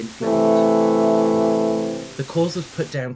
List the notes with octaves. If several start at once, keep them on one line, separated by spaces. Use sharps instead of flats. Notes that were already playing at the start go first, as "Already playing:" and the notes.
C3 E3 A3